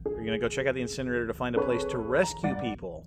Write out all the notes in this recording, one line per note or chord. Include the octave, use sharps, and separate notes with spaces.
G#4
C4 G#4 A4 B4 C#5 C#6
A#5
G2 D5 F#5 A6